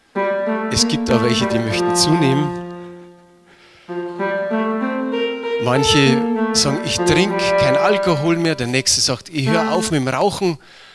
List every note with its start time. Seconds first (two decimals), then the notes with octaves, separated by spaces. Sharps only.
0.16 G3
0.47 A3
0.78 A#3
1.09 A3
1.41 G3
1.71 F3
3.89 F3
4.19 G3
4.51 A3
4.81 C4
5.12 A#4
5.43 A#4
5.74 A4
6.05 A#3
6.36 A3
6.67 G3
6.98 F3
7.29 G3
9.46 A3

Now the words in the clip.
es gibt auch welche, die möchten zunehmen. Manche sagen, ich trinke kein Alkohol mehr. Der nächste sagt, ich höre auf mit dem Rauchen.